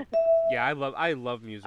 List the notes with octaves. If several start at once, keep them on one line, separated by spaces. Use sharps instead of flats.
E5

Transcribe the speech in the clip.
Yeah, I love I love music.